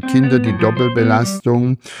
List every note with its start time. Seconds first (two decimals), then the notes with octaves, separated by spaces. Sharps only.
0.03 C4
0.23 B3
0.46 A2
0.59 F3
0.77 C5
0.97 B3
1.23 G3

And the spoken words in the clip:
Kinder, die Doppelbelastung